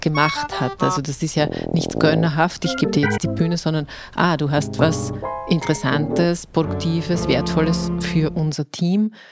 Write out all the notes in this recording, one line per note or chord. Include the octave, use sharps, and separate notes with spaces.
C#6
D4
G4
F#3
E1
A1
C4 F5
G3 A#3 A4
G#2 G#3 A#4 F#5 G5 B5
G#2 C4 E4
A4
G#2 C3
B1 G2 G#3 C#6
C5 E5 G#5 B5 C6
G#3 A#5 C7 C#7
A#2 D#3 B3 C#4
A3 C4 D4 F#4 G#4 A4
F#2 D3
C#2 F3 A3